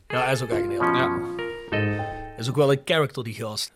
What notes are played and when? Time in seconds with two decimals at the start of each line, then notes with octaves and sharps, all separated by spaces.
0.10 G#4 A4
0.52 F4
0.80 B2 F3 C#4
1.39 A#4
1.72 G#2 D#4 A4 D#5
1.99 G5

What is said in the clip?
ja, hij is ook echt een heerlijk Ja. nummer. Is ook wel een character die gast.